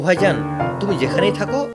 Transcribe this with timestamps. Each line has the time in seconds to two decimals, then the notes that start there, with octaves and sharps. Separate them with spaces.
0.17 D#2 D3
0.60 F1 F4 F5
0.89 F4 F5
1.03 D#2 D3
1.13 C5
1.18 B3 B4
1.48 A#3 A#4